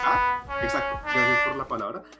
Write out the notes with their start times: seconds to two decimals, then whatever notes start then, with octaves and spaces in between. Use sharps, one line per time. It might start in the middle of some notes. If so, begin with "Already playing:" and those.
Already playing: B3
0.49 C#4
1.06 D4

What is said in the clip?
gags, Exacto, gracias por la palabra.